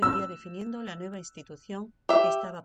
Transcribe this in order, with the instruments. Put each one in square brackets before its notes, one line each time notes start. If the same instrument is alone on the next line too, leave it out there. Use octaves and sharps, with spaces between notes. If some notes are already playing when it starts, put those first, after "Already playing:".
[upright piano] E6
[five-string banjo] G4 E5